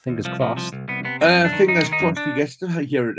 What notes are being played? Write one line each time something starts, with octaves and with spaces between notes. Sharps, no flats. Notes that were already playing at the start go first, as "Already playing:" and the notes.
D#2
C2 F3
C3 F3
C2 F3
C2
C2 B3
C3 B3
F#2 C4
F#2
D4
D#3
F#2 D#4
D#3
D#4
F#2
D4